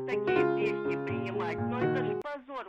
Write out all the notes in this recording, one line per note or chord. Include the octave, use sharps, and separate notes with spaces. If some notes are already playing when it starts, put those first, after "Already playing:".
Already playing: C3
G#3
F#4
C#3 F4
G#3
C#3
A#2
G#3
A#2
D#3 F#4
G#3